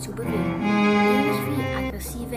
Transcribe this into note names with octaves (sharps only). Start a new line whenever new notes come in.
E2 F3
G#3 G#4
C3
C4